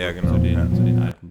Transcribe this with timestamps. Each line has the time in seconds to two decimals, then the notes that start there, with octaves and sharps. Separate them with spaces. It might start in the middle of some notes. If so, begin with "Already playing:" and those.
0.23 E2 A#2 F3
0.72 A#2 F3 F#3 B3